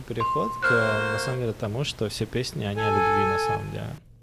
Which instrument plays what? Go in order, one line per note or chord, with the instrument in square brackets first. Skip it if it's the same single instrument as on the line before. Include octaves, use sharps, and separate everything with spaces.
[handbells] C6
[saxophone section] A#3 F#4 C5 [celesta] F6 F#6
[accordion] A4 G#5